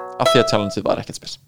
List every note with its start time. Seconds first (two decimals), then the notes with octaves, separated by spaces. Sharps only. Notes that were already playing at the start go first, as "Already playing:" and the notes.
Already playing: B2 F#3
0.26 E5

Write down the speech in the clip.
af því að challengeið var ekkert spes.